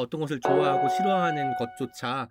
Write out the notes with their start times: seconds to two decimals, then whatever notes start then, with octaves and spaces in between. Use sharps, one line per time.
0.45 F#3 F#5